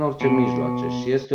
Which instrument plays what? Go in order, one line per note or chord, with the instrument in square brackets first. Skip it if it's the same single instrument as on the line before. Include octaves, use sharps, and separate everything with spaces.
[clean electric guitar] B2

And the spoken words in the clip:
orice mijloace. Și este